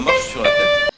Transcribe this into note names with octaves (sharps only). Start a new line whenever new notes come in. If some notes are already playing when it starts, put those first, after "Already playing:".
C5
D5